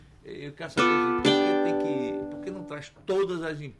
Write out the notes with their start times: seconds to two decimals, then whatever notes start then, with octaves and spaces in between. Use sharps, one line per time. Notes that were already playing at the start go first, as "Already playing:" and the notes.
0.77 B3 F4 A4 B4 D6 F6
1.25 D4 G4 D5 G5